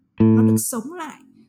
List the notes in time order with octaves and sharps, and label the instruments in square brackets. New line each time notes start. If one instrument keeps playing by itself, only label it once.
[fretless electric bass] A2